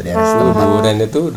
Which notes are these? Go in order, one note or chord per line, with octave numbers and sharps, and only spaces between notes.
A3
A3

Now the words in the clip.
daerah Dulu setempat. durian itu